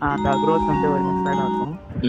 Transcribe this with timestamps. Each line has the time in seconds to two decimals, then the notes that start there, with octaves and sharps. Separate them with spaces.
0.10 G#3 D#4 F#4
0.18 A#5
0.25 G#5
0.33 A#5
0.71 F#3 C#4 F#4
1.26 A#5
1.32 G#3 D#4 F#4 G#5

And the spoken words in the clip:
அந்த growth வந்து ஒரு இன்ஸ்பயர்டா இருக்கும்.